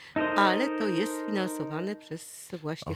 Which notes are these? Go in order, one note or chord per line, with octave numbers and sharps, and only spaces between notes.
D#4 A4 A#4 C5 D#5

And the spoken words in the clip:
ale to jest finansowane przez właśnie